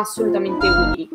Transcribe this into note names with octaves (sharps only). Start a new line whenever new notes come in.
A3 C4 F4
D4 D#4 B5
F#1 F5 F6
A#3 D#4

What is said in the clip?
assolutamente utili.